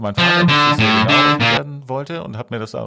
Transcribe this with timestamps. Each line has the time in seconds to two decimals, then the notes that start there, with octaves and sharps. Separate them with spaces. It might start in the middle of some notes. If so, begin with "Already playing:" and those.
0.18 F3
0.48 D3
0.79 A2
1.09 D3
1.40 A#2